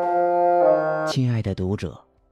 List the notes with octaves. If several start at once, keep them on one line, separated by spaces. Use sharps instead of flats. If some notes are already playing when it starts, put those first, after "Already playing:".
Already playing: F3
D#3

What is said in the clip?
亲爱的读者，